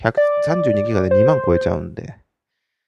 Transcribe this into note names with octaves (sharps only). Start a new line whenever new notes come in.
D5
C5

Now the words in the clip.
132ギガで2万超えちゃうんで。